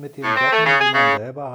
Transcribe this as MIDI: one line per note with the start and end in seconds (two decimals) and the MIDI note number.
0.23 0.34 45
0.36 0.51 60
0.52 0.61 57
0.65 0.75 49
0.81 0.89 68
0.94 1.12 49